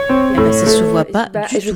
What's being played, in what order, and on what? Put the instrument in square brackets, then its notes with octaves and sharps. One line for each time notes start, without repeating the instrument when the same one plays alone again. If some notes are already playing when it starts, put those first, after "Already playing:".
Already playing: [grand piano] C#5
C4
A2
A3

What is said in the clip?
Eh ben, ça écoute, se voit pas bah, du Je tout.